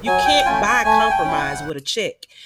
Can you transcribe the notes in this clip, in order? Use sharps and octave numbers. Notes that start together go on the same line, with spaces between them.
F#3 G#5
G5
A3 C#4 F4 G#5
G#5
A3 G#5
G5
C#4 E4
F#5